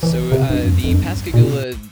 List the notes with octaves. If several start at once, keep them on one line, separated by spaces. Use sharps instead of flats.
E3
C3
G2
F2
F2
G2
A#2
C3